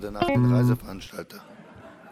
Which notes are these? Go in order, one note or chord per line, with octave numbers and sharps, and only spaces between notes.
F4
C#4
B2